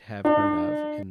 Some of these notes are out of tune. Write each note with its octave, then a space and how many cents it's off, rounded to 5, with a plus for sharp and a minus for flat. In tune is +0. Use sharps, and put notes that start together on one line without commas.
D4 +40